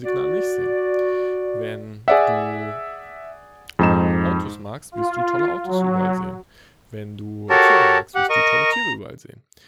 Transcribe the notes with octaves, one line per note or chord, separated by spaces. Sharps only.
F#4 D5
G#4 D5 E5 F#5
F2 G#2 D#4 E7
F4
F#3
F#4 G4 A4 A#4 C#5 A5
G4 F#5
A#4 D#5 C#6
A#5